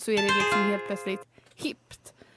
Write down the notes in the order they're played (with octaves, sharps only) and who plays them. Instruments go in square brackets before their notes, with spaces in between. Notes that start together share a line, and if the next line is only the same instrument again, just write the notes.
[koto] A5
C5
G#4
F4